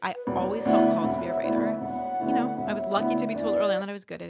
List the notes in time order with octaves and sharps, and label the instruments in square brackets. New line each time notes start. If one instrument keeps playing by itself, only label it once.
[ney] B4
[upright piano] E1 [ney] D5
[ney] D5
[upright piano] D2 D3 B3 E4
[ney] E5
[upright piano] E1 [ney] F#5
[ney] E5
[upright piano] D2 D3 B3 E4 [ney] D5
[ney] E5
[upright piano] E1 [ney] F#5
[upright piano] D2 D3 B3 E4
[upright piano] E1 [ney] E5
[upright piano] D2 D3 B3 E4
[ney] E5
[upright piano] E2 [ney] D5